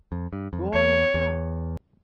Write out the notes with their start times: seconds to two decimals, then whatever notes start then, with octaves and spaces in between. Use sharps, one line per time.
0.12 F2
0.33 G2
0.53 F2
0.73 E2 C#5
1.14 E2